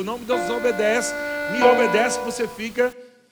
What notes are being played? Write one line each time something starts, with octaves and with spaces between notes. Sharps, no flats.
D4 F4
A#3 B4 F#5